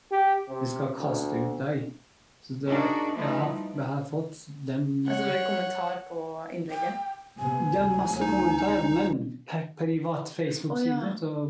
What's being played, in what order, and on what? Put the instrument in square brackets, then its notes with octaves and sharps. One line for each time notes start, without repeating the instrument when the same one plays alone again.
[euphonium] G4
C3
D2
[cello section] D4 D#4 F#4 G#4 A#4 D5
F3 A3 D#4 E4 B4
G3
[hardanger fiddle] C#5 F#5
[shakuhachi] G5
[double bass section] C3 B3 [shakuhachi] G#5
[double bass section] D2 C3
[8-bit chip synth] D#4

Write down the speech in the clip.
De skal kaste ut deg. Så det, jeg, har, jeg har fått den Altså var det kommentar på innlegget? Det er masse kommentarer, men per privat Facebook-side oh, ja.